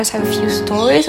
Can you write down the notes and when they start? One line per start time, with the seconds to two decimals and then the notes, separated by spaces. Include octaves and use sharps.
0.18 F#2 A2 G#4
0.37 G#2
0.49 F#2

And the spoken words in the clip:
just have a few stories.